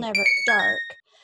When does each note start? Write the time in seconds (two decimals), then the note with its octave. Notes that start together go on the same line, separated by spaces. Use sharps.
0.15 D7
0.26 C#7
0.37 C#7
0.48 G#6
0.59 A#6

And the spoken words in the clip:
never dark.